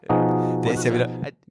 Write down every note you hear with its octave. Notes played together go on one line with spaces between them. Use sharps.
B2 F3 D#4 F#4 G#4